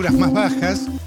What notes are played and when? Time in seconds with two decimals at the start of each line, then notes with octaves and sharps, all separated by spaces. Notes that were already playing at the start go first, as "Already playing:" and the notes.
0.09 C4 C#4 E4